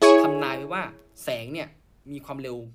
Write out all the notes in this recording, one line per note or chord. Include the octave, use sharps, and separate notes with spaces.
E4 G#4 C#5 G#5 C#6